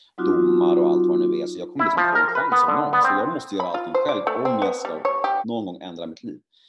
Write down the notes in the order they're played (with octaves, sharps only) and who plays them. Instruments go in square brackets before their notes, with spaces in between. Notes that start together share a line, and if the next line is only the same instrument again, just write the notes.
[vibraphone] F#3 C4 D#4 F4 F#4 D6
[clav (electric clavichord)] E4
F3
A#4
B4
B3
D3
B3
C4
[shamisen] B5
F4
C5
D5
A3
C4
B3
G3
C#5
G4